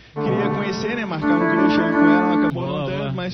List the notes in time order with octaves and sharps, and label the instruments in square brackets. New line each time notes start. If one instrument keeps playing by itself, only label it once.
[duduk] D3 [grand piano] A3
[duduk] B2
[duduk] D3 [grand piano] A3
[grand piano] G3
[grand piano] A3 [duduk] D4
[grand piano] A3 [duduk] E4
[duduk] D4
D4
E4
[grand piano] A3 [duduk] D4
[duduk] D4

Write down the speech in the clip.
Queria conhecer, né, marcar um crush ali com ela, acabou Boa, não dando, boa, mas